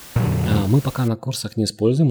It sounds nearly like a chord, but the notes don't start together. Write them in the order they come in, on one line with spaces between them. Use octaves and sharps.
A#2 F#3 D3 F2